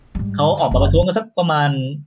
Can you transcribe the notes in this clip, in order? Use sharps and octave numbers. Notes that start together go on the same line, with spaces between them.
G#2 G3
F#1 F#3